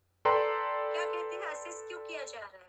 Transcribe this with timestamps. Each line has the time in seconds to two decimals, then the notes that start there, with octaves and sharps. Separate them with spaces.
0.25 A4 B4 D5 G5 A#5 C6